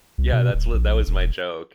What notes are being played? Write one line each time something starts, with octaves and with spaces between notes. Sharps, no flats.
C2
B2
D1
A#1
D#1